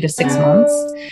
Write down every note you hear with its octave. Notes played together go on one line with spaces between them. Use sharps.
B3
C#3
D4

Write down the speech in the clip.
to six months.